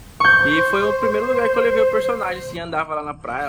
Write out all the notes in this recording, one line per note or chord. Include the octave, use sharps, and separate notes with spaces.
C5 C#6 G6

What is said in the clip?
E foi o primeiro lugar que eu levei o personagem, assim, andava lá na praia